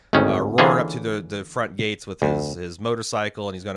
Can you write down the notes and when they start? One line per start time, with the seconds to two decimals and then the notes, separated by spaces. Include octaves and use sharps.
0.13 G#1 D2 D#3 C#4
0.58 D3 E3 A#3 C#4 F4 G#4
2.22 D2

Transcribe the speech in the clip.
uh, roaring up to the the front gates with his his motorcycle, and he's going